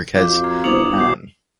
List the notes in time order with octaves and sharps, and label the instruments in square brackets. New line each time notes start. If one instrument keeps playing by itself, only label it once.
[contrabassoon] F2 [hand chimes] F5 D6 G6
[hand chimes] F#4
[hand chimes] A#5 F6 C7 [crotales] G#6
[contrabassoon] G1 [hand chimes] B3 D#6 [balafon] E4 C5 [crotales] D6 F7 F#7
[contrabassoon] B2 [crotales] D6 G6 C7